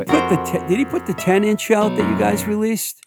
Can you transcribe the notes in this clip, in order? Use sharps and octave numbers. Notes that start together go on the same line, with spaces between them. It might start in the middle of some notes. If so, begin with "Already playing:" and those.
F2 F#4 A#4 C5
E5
B1
F#2